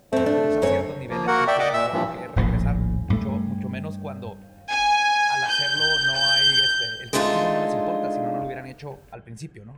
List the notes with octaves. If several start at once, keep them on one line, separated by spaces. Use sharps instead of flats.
F2 A3 C4
D4
F#2 C4 C#5
F3 A#3
A#3 F#4 A#4 F#5
D5 E5 G5
D5 D#5 F#5 D6
A#2 E5 E6
G2 A#2 E3 F3
D#1 A#1 A2
G2 A3
G#5
G6
G6
G#3 A3 D4 D#4 F4